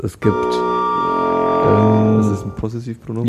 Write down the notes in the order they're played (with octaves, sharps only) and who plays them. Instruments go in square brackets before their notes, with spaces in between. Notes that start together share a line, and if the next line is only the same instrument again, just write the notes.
[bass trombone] B1 [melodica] A#4 D6
[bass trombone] F1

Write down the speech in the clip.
Es gibt ähm, Was ist ein Possessivpronomen?